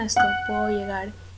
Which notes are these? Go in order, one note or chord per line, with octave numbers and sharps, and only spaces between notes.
F#5 F#6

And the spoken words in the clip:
esto puedo llegar